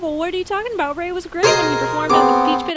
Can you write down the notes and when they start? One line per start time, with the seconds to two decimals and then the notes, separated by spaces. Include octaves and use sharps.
1.43 B2 G#4 A#4 C5 D#5
2.10 B3 C4 G#4 G5 D6